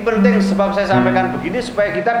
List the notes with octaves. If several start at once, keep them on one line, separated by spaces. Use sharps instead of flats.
G3
B2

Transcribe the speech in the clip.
penting sebab saya sampaikan begini supaya kita